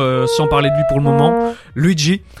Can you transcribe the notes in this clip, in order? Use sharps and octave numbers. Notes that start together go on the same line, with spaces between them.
A#4
E5
A#3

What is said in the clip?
euh, sans parler de lui pour le moment, Luigi,